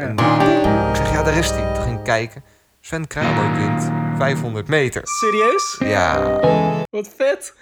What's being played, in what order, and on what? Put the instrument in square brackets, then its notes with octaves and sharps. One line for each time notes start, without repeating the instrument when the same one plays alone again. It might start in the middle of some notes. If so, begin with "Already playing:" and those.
[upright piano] A#2 D#3 [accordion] C#4 D#5 C6 [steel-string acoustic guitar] D4
[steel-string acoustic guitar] D4 [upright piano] G4 [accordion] C#5
[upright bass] C2 F3 [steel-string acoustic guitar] G#2 [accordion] A#4 D#5
[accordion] G3 D#5
[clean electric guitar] A#2 D#3 F#3 A#3
[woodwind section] D6
[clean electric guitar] C4 [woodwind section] D#5
[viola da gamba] G2
[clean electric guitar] E2 C#3 G#5 [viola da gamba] E3 G#3 A4 [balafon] B4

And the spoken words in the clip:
En ding, ik zeg ja, daar is hij. Toen ging ik kijken. Sven Kramer wint 500 meter. Serieus? Ja, Wat vet.